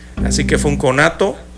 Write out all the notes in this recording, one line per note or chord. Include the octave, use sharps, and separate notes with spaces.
B1 G3